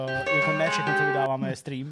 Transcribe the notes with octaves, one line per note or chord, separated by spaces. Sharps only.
G4
C#5
G3
G#3
G4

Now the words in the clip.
uh, jako ne všechno, co vydáváme, je stream.